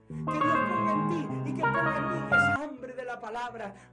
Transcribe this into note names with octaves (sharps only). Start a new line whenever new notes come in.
D#2
D#4 C5
A#2 C#5
C5
G#3
G#3
D#3
G#3
C3
C2
C#2 A#4
C#5
C#2
D#5
C#3
C#2
G2 F5